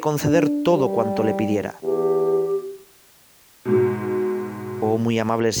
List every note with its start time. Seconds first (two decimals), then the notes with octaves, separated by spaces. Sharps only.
0.22 D4
0.70 G3
1.83 E2 G4
3.65 G#2 B2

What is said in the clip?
conceder todo cuanto le pidiera. Oh muy amables